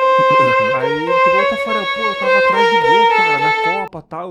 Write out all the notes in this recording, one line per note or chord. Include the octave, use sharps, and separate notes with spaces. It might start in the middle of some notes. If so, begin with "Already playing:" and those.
Already playing: C5
A#4
C5
C#5
C#5
C5
A#4
A#4
A4
A4